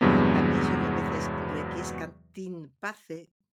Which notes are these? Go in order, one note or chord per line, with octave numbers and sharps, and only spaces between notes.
E2 G2 C3 F#3 G#3 B3